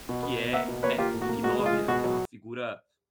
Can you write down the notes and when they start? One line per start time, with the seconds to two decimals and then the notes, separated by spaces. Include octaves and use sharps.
0.09 B2
0.23 B3
0.39 B3
0.53 A#3 E5 F#5
0.68 B2
0.83 A#3 B4 C#5
0.98 A#3 F4 G4
1.14 A2
1.22 F#4
1.29 A#3
1.43 G#3 F#4
1.59 G#3
1.66 F4
1.73 G#3
1.88 B2 F#4
2.04 F#3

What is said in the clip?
que é ignóbia, que é uma figura